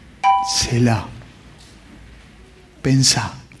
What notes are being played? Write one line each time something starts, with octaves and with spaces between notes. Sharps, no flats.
G5 B5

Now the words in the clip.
Selah. Pensá,